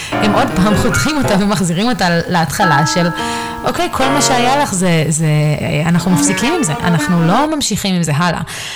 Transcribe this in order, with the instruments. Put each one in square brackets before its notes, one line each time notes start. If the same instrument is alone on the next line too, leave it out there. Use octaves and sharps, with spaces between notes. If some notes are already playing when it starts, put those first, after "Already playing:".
[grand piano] A#1 G#2 D4 F4 C#5 F#5
D#3
D1 G3 C4 F#4 G#6 F7
D#6 F6 F#6 C#7
B3 F#4 C5 E5 G#5 A5
[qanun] D#4 [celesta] A5 E6 G#6
[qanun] A#3 C6
[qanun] C#3 A#4 E5 [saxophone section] F#3 A#3
[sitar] E2
F#2
F#3
A#3
A4
A#3
A3
D4
A#3
B3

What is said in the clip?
הם עוד פעם חותכים אותה ומחזירים אותה להתחלה של, אוקיי, כל מה שהיה לך זה, זה, אנחנו מפסיקים עם זה, אנחנו לא ממשיכים עם זה הלאה.